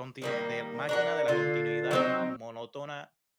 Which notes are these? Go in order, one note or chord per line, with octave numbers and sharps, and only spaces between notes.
D#3 G3 A#3
D4 A#4 F#5
D3 F4
F#3 C4 D#4